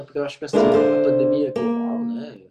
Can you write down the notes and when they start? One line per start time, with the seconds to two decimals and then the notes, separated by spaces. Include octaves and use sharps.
0.53 G#3 A#3 D4 E4 F4 A#4
0.74 D3 C5
1.56 A#3